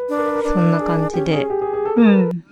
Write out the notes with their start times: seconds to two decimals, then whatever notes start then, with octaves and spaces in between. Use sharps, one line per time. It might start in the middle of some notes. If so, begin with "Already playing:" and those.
Already playing: B4
0.09 D4
0.17 A#4
0.26 B4
0.35 A#4
0.44 D4
0.79 G#4
1.14 C#4 G4
1.32 G#4
1.50 G4
1.61 G#4
1.73 G#4
1.85 A4
1.97 A#4
2.08 B4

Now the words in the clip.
そんな感じで、うん。